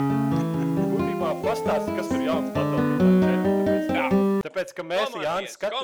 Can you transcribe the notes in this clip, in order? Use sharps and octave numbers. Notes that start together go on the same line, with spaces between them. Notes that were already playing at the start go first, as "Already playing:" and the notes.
Already playing: C#3
A3
E3
C#3
G3
F4
C4
A4
G#3
E4
C4
G#3
D3
B3
F#3
D#4
G3
D#4
C4
G3